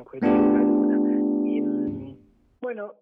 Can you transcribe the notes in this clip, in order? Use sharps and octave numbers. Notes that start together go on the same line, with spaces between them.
A3 B3 D4 F4 G4